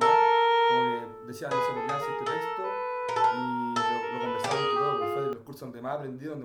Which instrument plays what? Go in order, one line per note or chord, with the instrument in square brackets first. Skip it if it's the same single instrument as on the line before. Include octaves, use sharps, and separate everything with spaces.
[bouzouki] A4 [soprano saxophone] A#4
[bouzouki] G#4 [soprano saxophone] B4
[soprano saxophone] A4
[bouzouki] G#4
[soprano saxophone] A#4
[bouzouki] A4 [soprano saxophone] A#4
[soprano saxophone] B4
[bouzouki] A#4
A4
A#4
[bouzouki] A4 [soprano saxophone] A#4
[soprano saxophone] A#4
A#4
B4
[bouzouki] G4
[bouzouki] G#4 [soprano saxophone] A#4
[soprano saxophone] G4
F4